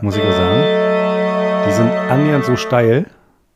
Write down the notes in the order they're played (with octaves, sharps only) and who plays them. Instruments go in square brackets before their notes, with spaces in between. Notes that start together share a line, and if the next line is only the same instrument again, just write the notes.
[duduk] F#3 [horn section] A3 [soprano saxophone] D#5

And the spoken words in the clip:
muss ich ja sagen. Die sind annähernd so steil.